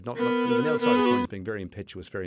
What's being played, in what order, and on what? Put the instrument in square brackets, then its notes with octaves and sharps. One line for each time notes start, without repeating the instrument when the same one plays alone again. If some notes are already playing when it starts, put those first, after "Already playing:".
[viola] B3 [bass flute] A#4
[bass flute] A#4
A#4
[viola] B3 [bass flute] A#4
[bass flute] G#4
F#4